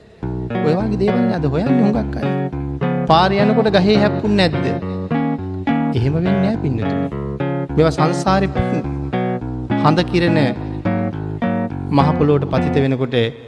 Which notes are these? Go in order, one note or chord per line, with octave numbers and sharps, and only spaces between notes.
B1
A#2 F#3
B1
A#2 F#3
C#2
C#3 F#3
C#2
C#3 F#3
C#2
C#3 F3 B3
C#2
C#3 F3 B3
G#1
F#2 C#3 F3
G#1
F#2 C#3 F3
F#2
D#3 A#3 C#4
F#2
D#3 A#3 C#4
F#1
F#2 C#3
F#1
F#2 C#3
C#2
C#3 F3
C#2
C#3 F3
C#2
B2 F#3
C#2
B2 F#3
B1
A#2 G#3 C#4
B1
A#2 G#3 C#4
G#1
G#2 F#3 A#3
G#1
G#2 F#3 A#3
F#1
F2 F3 B3
F#1
F2 F3 B3